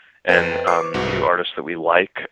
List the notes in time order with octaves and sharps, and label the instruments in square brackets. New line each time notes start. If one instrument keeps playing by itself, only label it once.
[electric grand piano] F2 G5 A6 [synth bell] B4 C5
[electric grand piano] C#6 D6 C7
C2 G#2 F#4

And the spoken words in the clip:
and um, new artists that we like.